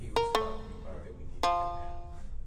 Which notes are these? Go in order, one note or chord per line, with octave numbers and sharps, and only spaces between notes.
A#4
A3
F3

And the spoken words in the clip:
he was talking about that we needed to have.